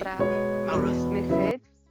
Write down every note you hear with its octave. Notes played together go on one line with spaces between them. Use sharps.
B2 G#3 B3 F#4 C#5
E2 B2 B3
C#3 F#3 E4 B4 E5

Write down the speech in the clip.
pra Ah, o Mer- Russell. Mercedes.